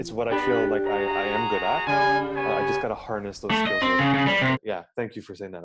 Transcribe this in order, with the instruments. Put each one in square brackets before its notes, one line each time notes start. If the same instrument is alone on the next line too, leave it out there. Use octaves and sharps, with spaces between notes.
[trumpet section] B3 B5 [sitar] D4 G4
[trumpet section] F#4 G#4 A#5
[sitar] C#3 G3 [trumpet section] G#5
[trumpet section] B3 C#5 G#5
[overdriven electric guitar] A3
D#5
C4
C#3
C#3
G3
C3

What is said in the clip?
It's what I feel like I, I am good at. Uh, I just got to harness those skills a little bit more. But yeah, thank you for saying that.